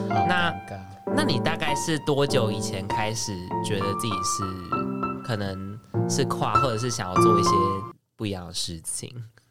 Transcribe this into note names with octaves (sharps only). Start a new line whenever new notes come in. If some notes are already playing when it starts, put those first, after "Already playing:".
Already playing: A2 G3
F5
G5
A2 G3
A#5
A2 G3
A#5
A2 F3 A#5
D6
D6
E6
C3 G3 E6
E6
A#2 F3
E6
A#2 F3 D6
C6